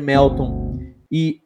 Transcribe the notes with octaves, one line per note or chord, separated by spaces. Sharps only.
G1 D2 B2 C4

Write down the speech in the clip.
Melton e